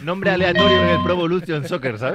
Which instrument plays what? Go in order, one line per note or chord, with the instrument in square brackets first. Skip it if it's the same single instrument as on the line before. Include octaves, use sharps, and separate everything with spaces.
[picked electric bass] F3
F1 F3
[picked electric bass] F#2 B3 [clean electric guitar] D#5 C6